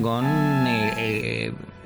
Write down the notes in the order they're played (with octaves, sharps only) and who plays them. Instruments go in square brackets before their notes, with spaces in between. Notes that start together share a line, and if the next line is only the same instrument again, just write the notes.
[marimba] F#3 B3 [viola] E5 [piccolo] G#5 [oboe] A5